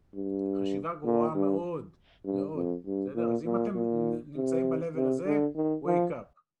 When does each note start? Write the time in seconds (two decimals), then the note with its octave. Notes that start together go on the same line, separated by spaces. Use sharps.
0.14 G2
1.05 A#2
1.35 G2
2.25 G2
2.55 F2
2.85 G2
3.15 A#2
3.45 A#2
3.75 A#2
4.35 C3
4.96 C3
5.25 D3
5.55 D#3
5.86 F3